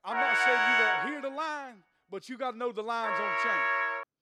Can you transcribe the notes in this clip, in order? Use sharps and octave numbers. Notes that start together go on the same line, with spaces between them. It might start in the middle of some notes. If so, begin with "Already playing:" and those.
E4 A#4 C#5 F#5
E4 A#4 C#5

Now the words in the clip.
I'm not saying you won't hear the line, but you got to know the line's on the chain.